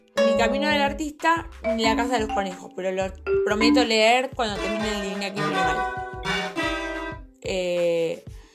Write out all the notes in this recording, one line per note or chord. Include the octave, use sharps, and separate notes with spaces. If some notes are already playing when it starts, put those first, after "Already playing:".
G#3 C#5
E5
C#4
G5
G4
D4
G#3 E4
G3
D3 G3
F#4 A4 B4
F3 G3
G3 D#4 E4